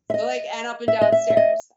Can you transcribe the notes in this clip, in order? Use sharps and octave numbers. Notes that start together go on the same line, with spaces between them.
E5
D#5
E5
D#5
E5
E5
D#5